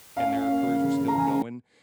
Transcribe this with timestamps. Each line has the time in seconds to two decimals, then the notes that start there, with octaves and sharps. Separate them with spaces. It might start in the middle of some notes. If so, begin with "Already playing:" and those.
0.16 C#4 F5
0.34 C#4
0.50 A#3
0.67 C#3
0.84 C#3
1.01 C#3
1.08 A#5
1.17 C#3 G#5